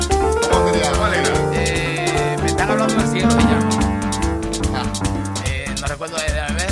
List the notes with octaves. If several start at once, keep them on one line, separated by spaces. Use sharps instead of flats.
G4
A4
A#4
F2 A4 C5
F2
G4
A4
D3 G4 A#4
D3
F4
G4
D3 F4 A4
E4 G4
D3
A3 C4
D3 A#3
A#3
G2
A#3
A3
G2
E3
G2
G2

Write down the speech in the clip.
¿Cómo sería? ¿Cuál era? Eh, me están hablando del cielo, se llama. Eh, no eh.